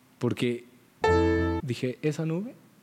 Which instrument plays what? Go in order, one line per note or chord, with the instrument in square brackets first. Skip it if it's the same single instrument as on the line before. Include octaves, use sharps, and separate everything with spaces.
[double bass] F2 E4 [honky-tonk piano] A4